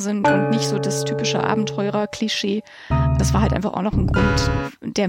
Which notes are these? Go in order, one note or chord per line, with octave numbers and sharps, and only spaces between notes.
C#3 D4 A4 D5 G#5 F#6
D2 C3 E5 A#5 D#6
D1 C2 G2
C#3 B4 F6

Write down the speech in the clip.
sind und nicht so das typische Abenteurer-Klischee. Das war halt einfach auch noch ein Grund, der